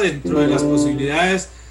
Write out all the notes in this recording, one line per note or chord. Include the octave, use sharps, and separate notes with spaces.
F2
D3
C3
D3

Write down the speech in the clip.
Dentro de las posibilidades